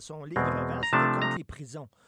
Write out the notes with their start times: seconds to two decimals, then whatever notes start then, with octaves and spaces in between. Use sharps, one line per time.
0.36 E2 B2 G#3 C4
0.83 A#5
0.93 C3 F3 A3 D4 A5
1.22 A#5